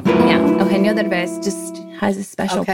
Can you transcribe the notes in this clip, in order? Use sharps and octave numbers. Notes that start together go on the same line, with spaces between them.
F#3 A3 E4 F4 A#4 B4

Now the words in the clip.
yeah, uh-huh. Eugenio Derbez just has a special Okay.